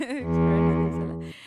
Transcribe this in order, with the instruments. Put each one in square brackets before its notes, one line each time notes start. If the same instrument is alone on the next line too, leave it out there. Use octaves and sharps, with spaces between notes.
[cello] E2